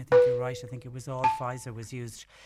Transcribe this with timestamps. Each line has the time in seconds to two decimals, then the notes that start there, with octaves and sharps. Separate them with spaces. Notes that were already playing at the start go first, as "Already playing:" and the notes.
0.12 B4
1.24 A5